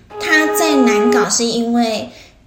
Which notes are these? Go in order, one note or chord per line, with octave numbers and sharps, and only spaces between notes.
G#4